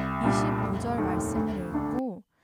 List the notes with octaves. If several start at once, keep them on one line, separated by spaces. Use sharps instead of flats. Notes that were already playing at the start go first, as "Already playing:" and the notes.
Already playing: C2
A#2 G3 D4
F1
D#2 D#3 A3
D2
D3 A3 D4 A4